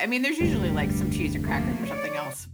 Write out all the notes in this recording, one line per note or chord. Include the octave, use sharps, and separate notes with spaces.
F1 D2 G2 G3
F3 A3 A#3
C#5 D5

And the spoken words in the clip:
i mean there's usually like some cheese and crackers or something else